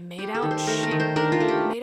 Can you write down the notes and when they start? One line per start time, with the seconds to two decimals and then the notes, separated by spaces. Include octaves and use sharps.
0.18 G3 G4
0.35 A4
0.42 D#3
0.51 C5
0.67 A3 A#4
0.83 A#4
0.91 D#3
1.00 C5
1.16 D4 A#4
1.32 F4
1.40 A3
1.48 G4